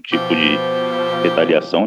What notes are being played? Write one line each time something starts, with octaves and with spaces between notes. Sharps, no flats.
B2 F3 G4